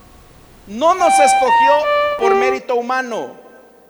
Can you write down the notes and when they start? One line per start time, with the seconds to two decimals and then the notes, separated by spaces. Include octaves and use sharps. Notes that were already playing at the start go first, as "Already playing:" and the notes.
1.01 G5
1.48 A#5
1.83 D5
2.21 G4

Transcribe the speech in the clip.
no nos escogió por mérito humano.